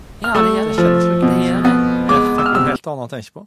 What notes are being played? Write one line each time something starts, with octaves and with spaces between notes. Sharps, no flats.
F6
A3 E6
F3
B2
B3
G#3 D6
E6
F6
C3 E6